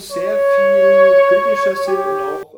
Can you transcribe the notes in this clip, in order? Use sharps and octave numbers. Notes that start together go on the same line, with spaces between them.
C#5
G4